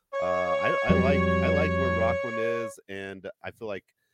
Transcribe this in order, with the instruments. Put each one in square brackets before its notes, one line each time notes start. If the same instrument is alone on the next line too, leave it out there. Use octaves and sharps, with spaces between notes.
[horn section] C#5
[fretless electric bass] F2 F#3 G3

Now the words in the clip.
uh, I, I like, I like where Rockland is, and I feel like